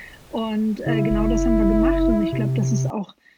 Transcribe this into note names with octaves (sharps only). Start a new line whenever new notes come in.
C#3 E4
F#1
C3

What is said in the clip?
Und äh, genau das haben wir gemacht. Und ich glaube, das ist auch